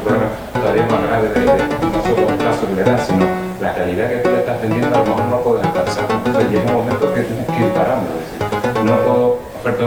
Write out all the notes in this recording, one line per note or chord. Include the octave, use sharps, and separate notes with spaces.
B2 B3
B2 B3
A2 A3
E3 E4
D3 D4
B3
C#3 C#4
D3 D4
D3 D4
E3 E4
E3 E4
F#3 F#4
F#3 F#4
D3 D4
D3 D4
B2 B3
D3 D4
E3 E4
F#3 F#4
F#3 F#4
E3 E4
D3 D4
C#3 C#4
A2 A3
G#2 G#3
E3
F#3
G#2 G#3
G#2 G#3
A2 A3
B2 B3
C#4
B2 B3
F#3
G#2 G#3
G#2 G#3
F#3
E3
F#3
E3
G#2 G#3
G#2 G#3
B2 B3
A2 A3
A2 A3